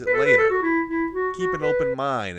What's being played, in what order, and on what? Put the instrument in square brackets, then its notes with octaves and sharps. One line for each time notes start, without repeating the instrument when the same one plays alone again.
[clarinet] B4
A4
B4
A4
F#4
E4
E4
F#4
F#4
B4